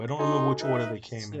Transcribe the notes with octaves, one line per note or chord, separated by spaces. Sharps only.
D#4 F#4 A4 G#5 C6
D#4 B4 D#5 E5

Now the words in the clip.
I don't remember which order they came in.